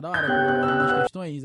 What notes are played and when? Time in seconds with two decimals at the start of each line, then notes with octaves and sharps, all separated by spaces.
0.14 G6
0.28 B3 D4 G4 C#5 G5 F#6
0.48 F#6
0.63 E6
0.68 F#6
0.80 E6
0.89 B4 F#5 F#6